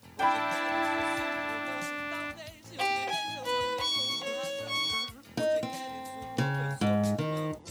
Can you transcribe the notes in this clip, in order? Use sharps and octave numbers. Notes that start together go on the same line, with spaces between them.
D4 E4 G5 A5 B5
G4
G#5
B4
C#6
C#5
C#6
D#4
C4
C#3
G#2
D#3